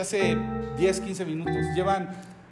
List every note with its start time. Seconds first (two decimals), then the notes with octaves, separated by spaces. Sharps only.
0.19 C2 A3 A#4 G5 E6 A#6
1.45 E2 D#3 F#4 G5 A6 B6